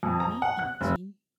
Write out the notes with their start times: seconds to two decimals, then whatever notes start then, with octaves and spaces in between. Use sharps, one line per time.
0.03 F2
0.20 A#5
0.42 F#5
0.59 F#6
0.81 F1